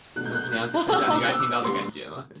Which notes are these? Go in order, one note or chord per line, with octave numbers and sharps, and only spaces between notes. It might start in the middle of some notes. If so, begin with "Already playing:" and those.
B2 F#3 A3 D4 F#6
G6
F#6
G6
F#6
C3 G3 B3 D4 E6
E6
D6
F#6
E6
D6
D3 G3 B3 C6